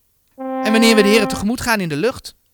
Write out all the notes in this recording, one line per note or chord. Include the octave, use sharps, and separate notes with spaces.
C4